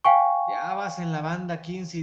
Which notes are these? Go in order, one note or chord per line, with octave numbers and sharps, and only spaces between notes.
F5 G5 G#5 C#6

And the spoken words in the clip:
Ya vas en la banda 15 y